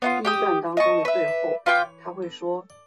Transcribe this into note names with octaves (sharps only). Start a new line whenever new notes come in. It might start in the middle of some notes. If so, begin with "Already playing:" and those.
B3 D#4 F4
G4 G5 D#6
D#5 A5 C#6
B4 E5
F4 B4 G5 D6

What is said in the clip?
第一段当中的最后，他会说。